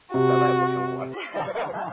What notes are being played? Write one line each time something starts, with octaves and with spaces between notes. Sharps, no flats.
C3 F#4